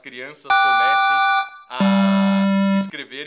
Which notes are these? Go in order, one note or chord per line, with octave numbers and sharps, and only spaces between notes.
G5 D6 F#6
G3